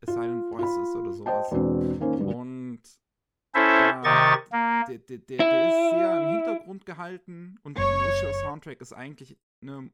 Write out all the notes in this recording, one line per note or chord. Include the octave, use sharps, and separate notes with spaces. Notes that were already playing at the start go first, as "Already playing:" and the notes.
F4
F4 B5
C5 D#5 G5 A5
E2 B2 G#3 C4 D4
D#3 A#3 C#4 C5
D2 G2 D3
C#4 E4 A4 C5 E5
C3 D#3 G4 D#5 C#6 A6
A#3
E4
F#1 C#5